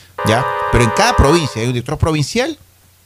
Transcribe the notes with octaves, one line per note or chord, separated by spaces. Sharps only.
G#4 B4 C5 D5 A#5